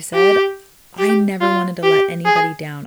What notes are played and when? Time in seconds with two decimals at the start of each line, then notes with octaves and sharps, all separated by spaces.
0.14 G4
0.99 G4
1.41 F4
1.83 G4
2.25 G#4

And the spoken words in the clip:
said, I never wanted to let anybody down.